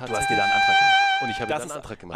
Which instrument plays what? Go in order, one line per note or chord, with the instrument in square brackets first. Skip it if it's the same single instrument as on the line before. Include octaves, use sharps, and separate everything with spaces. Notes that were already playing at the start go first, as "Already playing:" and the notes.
[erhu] G5